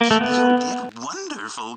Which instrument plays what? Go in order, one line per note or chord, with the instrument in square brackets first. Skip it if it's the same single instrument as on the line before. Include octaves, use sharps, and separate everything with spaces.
[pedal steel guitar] A#3
A3
B3